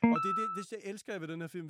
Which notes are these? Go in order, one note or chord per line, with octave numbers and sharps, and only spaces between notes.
A#3
E6